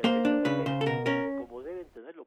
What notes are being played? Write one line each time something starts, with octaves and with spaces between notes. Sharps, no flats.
A#3 C5
D4
C#3 B4
C#3 C5
A4
B2 A#4
C#4 A#4